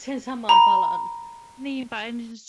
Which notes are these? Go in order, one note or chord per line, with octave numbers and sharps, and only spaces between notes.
A#5 B5